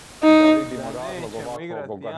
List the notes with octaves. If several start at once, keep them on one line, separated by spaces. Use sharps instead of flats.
D#4